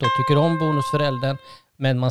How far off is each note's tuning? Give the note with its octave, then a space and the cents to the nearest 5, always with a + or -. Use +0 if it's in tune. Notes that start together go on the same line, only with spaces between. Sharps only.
C5 +20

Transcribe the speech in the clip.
då tycker om bonusföräldern men man